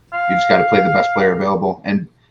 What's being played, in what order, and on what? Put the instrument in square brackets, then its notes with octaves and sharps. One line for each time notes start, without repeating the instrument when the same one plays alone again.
[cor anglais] F5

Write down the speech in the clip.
you just got to play the best player available and